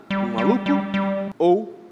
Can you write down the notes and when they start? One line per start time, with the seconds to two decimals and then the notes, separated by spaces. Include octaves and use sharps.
0.10 G3
0.38 G3
0.66 G3
0.94 G3